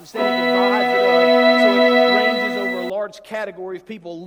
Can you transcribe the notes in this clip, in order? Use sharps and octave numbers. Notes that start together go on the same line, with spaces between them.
B3 E5 B6